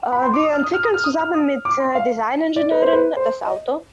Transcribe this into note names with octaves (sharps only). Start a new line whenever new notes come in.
B5
C6
D6
D#6
F6
D#6
F6
D#6
F6
D#6
F6
D#6
D6
C6
F5
D5
B4
C5
B4
C5
D#5